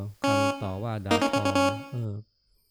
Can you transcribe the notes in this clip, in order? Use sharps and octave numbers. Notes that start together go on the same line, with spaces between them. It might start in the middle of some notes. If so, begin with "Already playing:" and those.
C#4
A#3 D#4
C#4
C#4
C#4
C#4